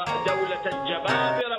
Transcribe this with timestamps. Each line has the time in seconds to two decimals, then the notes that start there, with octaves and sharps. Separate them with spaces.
0.06 A#3 C#5 A#5
0.28 G#4
0.71 C#4
1.08 C3 D#4 F#4 A#4 C#5